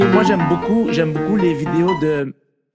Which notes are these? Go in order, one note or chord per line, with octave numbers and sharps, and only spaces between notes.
A#2
F#3
A5
F2
A#4
A#3
D#3
A#4
F3
B5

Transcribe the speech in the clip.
Moi, Mhm. j'aime beaucoup, j'aime beaucoup les vidéos de,